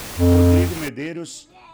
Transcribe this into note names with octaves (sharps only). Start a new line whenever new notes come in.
F2